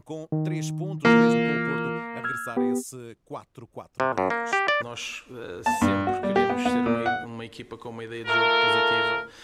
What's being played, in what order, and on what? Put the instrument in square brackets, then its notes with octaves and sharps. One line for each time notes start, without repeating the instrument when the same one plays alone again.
[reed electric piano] D#3
[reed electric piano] E3 F4 A#4 [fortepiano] A#3
[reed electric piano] E6 F6 G#6
B3 G4
[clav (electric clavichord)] C3
F#2
A#3
G4
D5
[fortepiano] A5
G2
F#4
G3
G4
B3
B3
A#2
F#5
[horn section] A3 F4 A4 A#4